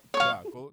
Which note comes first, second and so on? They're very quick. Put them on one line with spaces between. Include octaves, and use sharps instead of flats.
C#5 C#6 F5